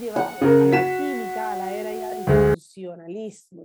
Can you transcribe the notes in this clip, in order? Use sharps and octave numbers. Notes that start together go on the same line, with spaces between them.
F#5
C#3 A#4
F#4 B6 E7
D2 G#3